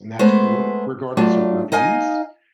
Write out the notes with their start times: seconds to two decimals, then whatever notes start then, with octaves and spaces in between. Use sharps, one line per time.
0.19 G#3 A3 B3 C5
1.17 F#3 A3 D4 F4
1.72 D#4 D#5 F5 G#5